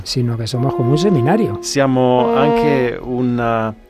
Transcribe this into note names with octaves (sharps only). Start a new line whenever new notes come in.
F4
A#3